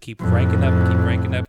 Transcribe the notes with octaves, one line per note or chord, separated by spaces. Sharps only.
F2 A2